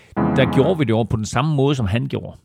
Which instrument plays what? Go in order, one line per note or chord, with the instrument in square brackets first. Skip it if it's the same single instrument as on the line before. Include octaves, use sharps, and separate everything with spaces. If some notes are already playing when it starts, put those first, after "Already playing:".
[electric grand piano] F2 C#3 E3 G#3 B3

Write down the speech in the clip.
der gjorde vi det over på den samme måde, som han gjorde.